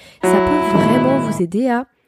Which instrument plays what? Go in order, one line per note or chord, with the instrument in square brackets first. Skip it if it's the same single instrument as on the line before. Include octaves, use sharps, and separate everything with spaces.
[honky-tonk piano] F#3 [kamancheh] E4
[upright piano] G#1 A#2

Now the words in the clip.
ça peut vraiment vous aider à